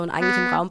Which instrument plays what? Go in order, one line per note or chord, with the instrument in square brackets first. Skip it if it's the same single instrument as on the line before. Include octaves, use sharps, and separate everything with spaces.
[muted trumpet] B3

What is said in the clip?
und eigentlich im Raum